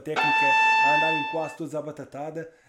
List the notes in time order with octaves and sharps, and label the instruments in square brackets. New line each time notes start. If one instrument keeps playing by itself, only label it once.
[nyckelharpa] A5